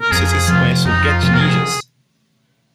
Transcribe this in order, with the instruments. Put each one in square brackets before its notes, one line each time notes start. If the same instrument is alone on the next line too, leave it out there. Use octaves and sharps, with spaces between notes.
[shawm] A#4
[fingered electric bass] F2 [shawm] G#4
[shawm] G#4
[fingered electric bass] C3 F3 [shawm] F4
[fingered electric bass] F2 [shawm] D#4
[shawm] F4
[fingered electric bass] C3 F3 [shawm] F4
[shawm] A#4
G#4